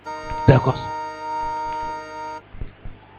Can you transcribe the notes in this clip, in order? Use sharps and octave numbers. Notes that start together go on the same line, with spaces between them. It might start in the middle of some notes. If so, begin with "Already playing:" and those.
D#4 A#4 A#5